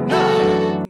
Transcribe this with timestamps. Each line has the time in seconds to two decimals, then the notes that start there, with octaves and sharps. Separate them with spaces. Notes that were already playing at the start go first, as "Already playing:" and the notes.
Already playing: F#1 F#2 E3 G#3 B3
0.10 F#4 A4
0.40 F#2 E3 A3 D4